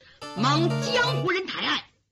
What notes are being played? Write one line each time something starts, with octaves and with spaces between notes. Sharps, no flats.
D4 A4
C#3
A3
D4 A#4
E3 C#5
A#4
C#3 D5